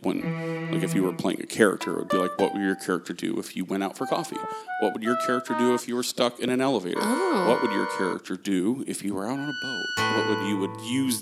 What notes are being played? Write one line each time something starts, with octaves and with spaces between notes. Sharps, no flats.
E3
E4
D5
G5
G5
A4
F#5
E5
D#4
A#4 B4 D5 C6 C#6
F#6
A2 B4 C6